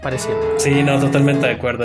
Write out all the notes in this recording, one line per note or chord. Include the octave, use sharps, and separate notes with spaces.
G#4
A2 E3 G#3 A4
B4
A4
E2 C#3 F#3 G#4
E2 C#3 E3 F#4
A2 E3 A3
G#3 G#4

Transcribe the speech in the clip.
pareciendo. Sí, no, totalmente de acuerdo.